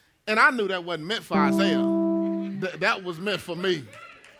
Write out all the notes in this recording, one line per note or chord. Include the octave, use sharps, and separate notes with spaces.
G3 E4